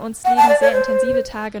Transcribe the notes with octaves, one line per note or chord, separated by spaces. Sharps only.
F#5
A5
D5
C#5
C5